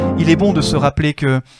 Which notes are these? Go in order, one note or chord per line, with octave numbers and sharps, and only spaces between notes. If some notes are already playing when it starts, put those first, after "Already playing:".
Already playing: F#2 D3 F3 G#3 C4
A#1 G#2 F3 A3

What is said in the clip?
il est bon de se rappeler que